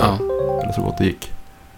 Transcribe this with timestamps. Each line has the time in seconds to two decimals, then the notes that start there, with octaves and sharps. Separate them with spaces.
0.20 C#2 G4
0.30 C5
0.39 C#3 G3 C#5
0.49 G5
0.59 G1 F5
0.78 F2 E3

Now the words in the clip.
ja. Eller så gott det gick.